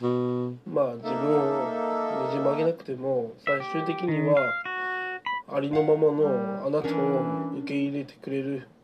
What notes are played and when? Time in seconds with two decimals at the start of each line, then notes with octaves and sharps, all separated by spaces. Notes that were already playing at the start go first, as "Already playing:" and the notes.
0.02 B2
1.04 A#3 D#4 A4 E5
3.47 E5
3.60 G4
4.08 D#3
4.37 F5
4.65 F#4
5.26 B5
5.73 F5 F#5
6.20 G3
6.84 E3 C#4 D4 A#4